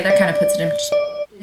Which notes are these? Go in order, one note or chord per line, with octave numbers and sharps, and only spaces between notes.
D5
D5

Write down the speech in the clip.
that kind of puts it in,